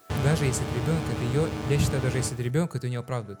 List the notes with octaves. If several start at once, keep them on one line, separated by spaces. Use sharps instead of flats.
D#2 G#2 D3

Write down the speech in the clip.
Даже если это ребенок, это ее, я считаю, даже если это ребенок, это не оправдывает.